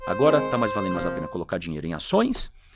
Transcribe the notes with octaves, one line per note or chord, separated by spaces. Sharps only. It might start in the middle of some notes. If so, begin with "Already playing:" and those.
Already playing: C5
D#3 G#3 C4
C3 F3 A#3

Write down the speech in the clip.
Agora está mais valendo mais a pena colocar dinheiro em ações